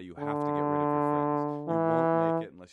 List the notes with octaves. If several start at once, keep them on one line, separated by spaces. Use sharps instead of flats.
D3
E3